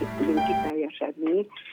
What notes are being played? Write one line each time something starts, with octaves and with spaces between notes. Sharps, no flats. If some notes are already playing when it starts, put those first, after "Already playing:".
Already playing: A2 G3
G5